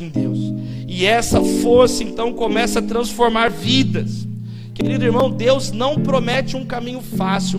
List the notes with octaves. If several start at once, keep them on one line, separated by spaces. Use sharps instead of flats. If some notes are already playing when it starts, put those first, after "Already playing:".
B2 G#3 C4 D#4
G3 B3 D4 F#4 A4
G#3 C4 D#4 G#4
A#2 F3 G#3
B2 G#3 B3 D4
C#3 F3 A3
C#3 F#3 A3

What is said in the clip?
em Deus. E essa força então começa a transformar vidas. Querido irmão, Deus não promete um caminho fácil,